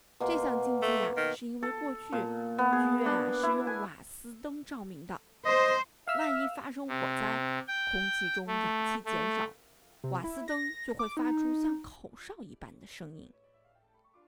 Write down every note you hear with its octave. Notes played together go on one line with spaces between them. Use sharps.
B2 A#3 C6
A3
D#3
A4
A#2
B3
G#4
D4
E4
G#5
C5 D#5
E5 F5 E6 F6
C3
G5
A3
A3
C3
E4
A#6
D6
D#4